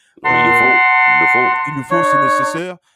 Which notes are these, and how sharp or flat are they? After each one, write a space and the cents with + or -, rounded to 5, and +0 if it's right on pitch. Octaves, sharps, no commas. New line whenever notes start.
F#5 +0 A5 +40 C6 +0
D4 +40 C#5 +0